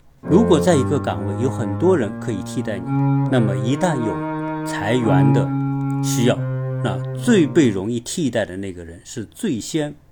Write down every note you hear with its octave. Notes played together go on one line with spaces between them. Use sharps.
F2
G2
G#2
A#2
C#3
C3
D#3
C#3
C#3
C3
A#2